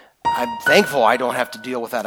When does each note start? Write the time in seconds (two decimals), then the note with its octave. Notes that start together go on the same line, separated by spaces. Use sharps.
0.25 A#5
0.66 F#6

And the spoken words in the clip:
I'm thankful I don't have to deal with that.